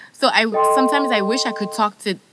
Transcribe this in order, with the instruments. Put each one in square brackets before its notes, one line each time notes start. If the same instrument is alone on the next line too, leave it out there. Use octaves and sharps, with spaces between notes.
[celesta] A4 D#5 G5 C6